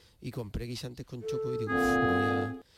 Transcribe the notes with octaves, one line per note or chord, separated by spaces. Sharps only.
A4
A#2 D3 C4 G#4